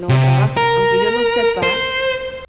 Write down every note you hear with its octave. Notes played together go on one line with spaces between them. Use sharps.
C3
A#4
C5